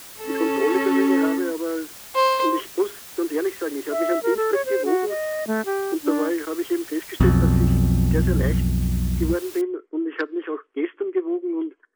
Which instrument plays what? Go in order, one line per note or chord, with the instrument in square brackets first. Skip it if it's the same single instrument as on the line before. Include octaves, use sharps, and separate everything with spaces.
[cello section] C#4 A4
[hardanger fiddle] C5
[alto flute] E5
A#4
A4
C#5
C5
F#4
D#5
A3
G4
D4
[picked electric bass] B1 F2